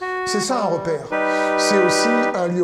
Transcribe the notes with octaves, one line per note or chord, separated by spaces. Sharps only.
F#4
G3
G3 D#4 G4 B4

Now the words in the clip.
C'est ça un repère. C'est aussi un lieu